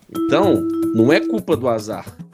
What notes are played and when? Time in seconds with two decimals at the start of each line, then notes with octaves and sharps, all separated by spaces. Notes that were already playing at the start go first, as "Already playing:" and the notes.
0.15 E4
0.74 E4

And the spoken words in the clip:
Então, não é culpa do azar.